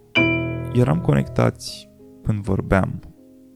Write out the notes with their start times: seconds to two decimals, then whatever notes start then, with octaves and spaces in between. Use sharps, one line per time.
0.15 E1 E4 D7 F#7